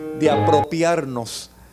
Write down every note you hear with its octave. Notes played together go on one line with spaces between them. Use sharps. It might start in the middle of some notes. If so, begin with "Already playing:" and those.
Already playing: D#3
A4
G#2 G#4